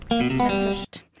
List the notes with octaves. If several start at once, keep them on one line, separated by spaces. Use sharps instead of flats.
A#3
B2
C3
B3
G3